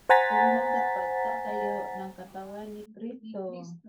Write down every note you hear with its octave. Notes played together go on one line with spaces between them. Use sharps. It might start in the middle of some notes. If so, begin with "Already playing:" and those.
C5 F#5 G#5 A#5 A6 B6